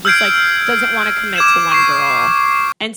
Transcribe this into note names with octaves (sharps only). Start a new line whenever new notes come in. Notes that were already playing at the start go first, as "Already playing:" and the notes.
E6 F6 G6 G#6 C7 D7
D6 G#6 E7
C#6 C7